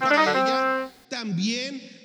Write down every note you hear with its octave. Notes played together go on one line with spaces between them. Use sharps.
C4
D4
D#4
D3
C4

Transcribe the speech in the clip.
para ella? También